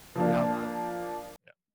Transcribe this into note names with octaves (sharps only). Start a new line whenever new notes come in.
F3 A#3 D4